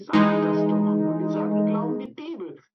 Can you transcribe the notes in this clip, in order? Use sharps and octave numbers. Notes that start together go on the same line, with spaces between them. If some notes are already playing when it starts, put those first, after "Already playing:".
E3 G#3 D#4